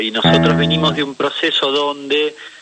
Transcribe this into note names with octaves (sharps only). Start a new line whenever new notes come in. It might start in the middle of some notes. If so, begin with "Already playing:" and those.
E2